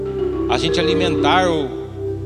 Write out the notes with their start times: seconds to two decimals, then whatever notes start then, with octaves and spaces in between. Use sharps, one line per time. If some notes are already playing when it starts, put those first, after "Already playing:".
0.06 G4
0.19 F#4
0.33 E4
0.48 F#4
0.58 G4
0.69 A#4
0.78 E4
0.89 D4
1.03 G4
1.18 F#4